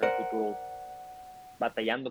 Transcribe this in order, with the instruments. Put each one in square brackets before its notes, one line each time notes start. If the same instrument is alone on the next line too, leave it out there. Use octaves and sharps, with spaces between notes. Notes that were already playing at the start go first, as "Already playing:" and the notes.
[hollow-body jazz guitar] A#4 C5 D5 [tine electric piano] F#5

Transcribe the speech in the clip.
en el futuro, batallando